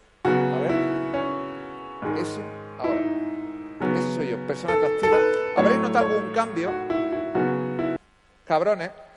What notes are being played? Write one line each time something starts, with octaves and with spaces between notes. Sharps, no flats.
C#3 F#3 B3 F#4
E4
C#4
G#2 D#3 G#3
E4
D#4
C#3 F#3 B3
A4
A4
B4
A2 F#3 A3 C#5
C#5
F#4
E4
E4
C#3 F#3 B3 F#4
E4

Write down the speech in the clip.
a ver, ese, ahora, ese soy yo, persona atractiva. ¿Habréis notado algún cambio? Cabrones,